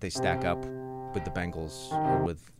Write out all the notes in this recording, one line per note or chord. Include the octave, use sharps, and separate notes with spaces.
C3
C3
D#3
C3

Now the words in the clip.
they stack up with the Bengals or with